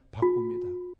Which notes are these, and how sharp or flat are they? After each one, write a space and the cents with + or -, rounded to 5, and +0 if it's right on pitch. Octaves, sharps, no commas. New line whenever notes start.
F4 +45